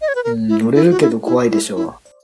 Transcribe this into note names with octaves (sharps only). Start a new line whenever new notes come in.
D#5
C#5
B4
A#4
E4
E4
F#4
E4
E4
E4
E4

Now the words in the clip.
うん、乗れるけど怖いでしょ。